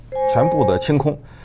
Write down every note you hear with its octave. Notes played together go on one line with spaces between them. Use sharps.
C5 G#5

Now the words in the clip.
全部的清空。